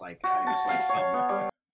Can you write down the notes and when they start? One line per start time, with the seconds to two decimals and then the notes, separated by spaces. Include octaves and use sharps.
0.24 F#4
0.47 A5
0.69 F5
0.89 C#5
1.14 B3
1.29 G3